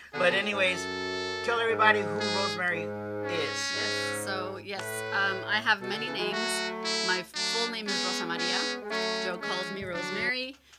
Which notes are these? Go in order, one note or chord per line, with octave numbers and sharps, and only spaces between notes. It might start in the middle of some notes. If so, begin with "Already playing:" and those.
B2 D3 G#4
B2 D3
A2
G#2
F#2 A4
A2
G#2
G#4
G#2
C#4
G#2
A2 B4
B2 A4
B2 D3
C#3 E3
E3 G#3
F#3 A3 F#4
E4
F#3 A3 D4
G#3 B3 C#4
C#4
G#3
F#3 A3 C#4
E3 G#3 C#4
D3 F#3 D4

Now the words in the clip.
but anyways, tell everybody who Rosemary is. Yes. So yes, um, I have many names. My full name is Rosa Maria. Joe calls me Rosemary.